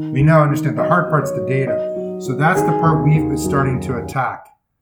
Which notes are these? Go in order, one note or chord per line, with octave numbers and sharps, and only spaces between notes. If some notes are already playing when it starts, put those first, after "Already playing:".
Already playing: D#3
D#3
D#3
F#3 D#5
D#4
C#5
F#3
D#4 D#5
F#3
F#3
D#3 G#4 G#5
D#2
D#2
F#2
F#2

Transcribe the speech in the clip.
We now understand the hard part's the data. So that's the part we've been starting to attack